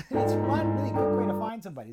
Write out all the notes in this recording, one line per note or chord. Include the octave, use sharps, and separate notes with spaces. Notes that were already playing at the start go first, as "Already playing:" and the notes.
G#2 F4 A4 D5 G5 A#5
A2
G#2
G2 F4 A4 D5 G5 A#5